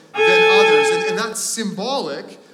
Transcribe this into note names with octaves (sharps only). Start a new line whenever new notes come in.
A4 G#5